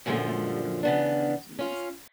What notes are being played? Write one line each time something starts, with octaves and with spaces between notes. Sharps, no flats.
F#2 A#2 D3 E3 F3
C#3 B3 D4
C#4 F4